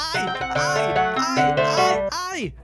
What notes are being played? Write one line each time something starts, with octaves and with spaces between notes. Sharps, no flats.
F#3 F#5
G5
C4
F#5
D3 G5
A3
F#3 F#5
C4
D3 F#5
A3 C5
G3 F#4